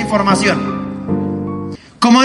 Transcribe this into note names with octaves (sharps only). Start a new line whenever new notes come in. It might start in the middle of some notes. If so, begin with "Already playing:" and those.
Already playing: C#2 C3 D#3 G#3 G#5
A5
G2 D3 G3 C4 A#5
D#6
D#6
D6
G1 G2 D3 F3 A#3
C#6